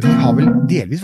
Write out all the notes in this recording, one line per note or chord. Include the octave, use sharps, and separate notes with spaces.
C3 E3 G3 A#3 C4
A#3
A#3
B3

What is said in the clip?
vi har vel delvis